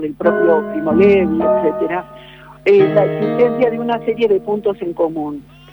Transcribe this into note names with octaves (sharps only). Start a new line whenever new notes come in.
G#3 F#4 G#4 E5 C6 F#6
D#2 G3
F#4 D#5 E5 A5 D#6
D#3 G#4 E5 C#6
A#3 D#4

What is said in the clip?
del propio Primo Levi, etcétera, eh, la existencia de una serie de puntos en común.